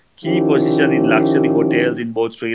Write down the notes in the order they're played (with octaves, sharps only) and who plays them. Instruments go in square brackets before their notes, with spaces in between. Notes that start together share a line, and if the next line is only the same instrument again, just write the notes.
[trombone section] D#3 F3 C#4 E4 G4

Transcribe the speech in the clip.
key position in luxury hotels in both sri